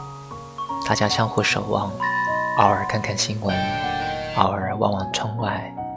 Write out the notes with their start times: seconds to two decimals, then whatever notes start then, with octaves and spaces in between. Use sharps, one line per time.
0.58 C#6
2.00 B5 C6 A6 A#6
3.50 F1 D3 A4 G5
4.00 D#4 A#4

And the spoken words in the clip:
大家相互守望，偶尔看看新闻，偶尔望望窗外，